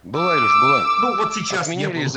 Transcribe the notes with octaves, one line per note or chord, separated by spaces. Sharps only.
D6 E6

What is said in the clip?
Была, Илюш, была. Ну, вот сейчас отменили не было.